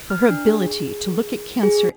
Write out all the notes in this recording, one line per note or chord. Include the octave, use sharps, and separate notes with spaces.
F6
D4
G#4
G#4